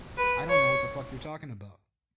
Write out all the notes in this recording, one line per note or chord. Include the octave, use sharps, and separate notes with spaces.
B4
C#5